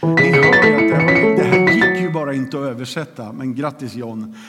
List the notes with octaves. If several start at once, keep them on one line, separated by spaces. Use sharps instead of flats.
E3
C#3 B6
C#3 C#7
B6
B3
A6
A3 B6
E4 C#7
E3
C#7
C#4 B6
C#7
A3
F#3
F#3 C#7
E4 B6
F#3 A6